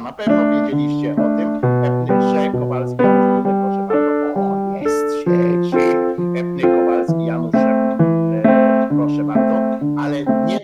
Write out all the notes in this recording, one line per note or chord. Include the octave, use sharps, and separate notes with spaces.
A3 D4
D3
A3 D4
B2
G3 B3
B2
G3 B3
G3
D4 A4
G3
D4 A4
F3
C4 F4 A4
F3
C4 F4 A4
E3
A3 C4
E3
A3 C4
D3
A3 C4
D3
A3 C4